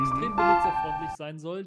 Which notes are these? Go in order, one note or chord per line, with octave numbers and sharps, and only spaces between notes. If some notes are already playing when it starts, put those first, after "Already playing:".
Already playing: D6
D6
F4 A5
G5